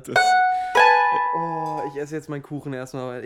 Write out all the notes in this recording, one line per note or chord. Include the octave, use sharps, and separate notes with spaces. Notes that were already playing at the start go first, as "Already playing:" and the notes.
F#5
B4 G#5 A5